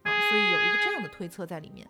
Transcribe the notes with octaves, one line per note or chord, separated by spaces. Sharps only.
G#4